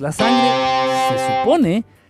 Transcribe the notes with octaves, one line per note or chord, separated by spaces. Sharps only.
C4 G4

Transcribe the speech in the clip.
La sangre se supone